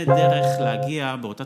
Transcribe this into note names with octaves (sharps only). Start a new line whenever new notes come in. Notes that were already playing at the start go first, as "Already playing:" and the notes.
C#3 G#4 C5 F5